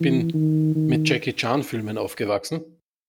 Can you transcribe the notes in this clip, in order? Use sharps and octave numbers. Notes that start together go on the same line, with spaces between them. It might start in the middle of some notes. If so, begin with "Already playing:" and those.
Already playing: E3
D#3
D#3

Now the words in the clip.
bin mit Jackie Chan-Filmen aufgewachsen.